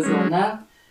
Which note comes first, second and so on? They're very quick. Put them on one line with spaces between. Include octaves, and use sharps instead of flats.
C#4 G#3 F#3